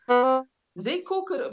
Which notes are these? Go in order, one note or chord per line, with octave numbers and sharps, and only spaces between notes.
B3
C4